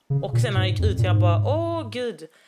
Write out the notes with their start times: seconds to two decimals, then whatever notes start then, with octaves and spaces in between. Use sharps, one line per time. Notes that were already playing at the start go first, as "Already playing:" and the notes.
0.10 C#3
0.33 A#2
0.56 G#2
0.79 F2
0.99 A#2
1.03 G#2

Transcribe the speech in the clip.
Och sen när jag gick ut jag bara, åh gud.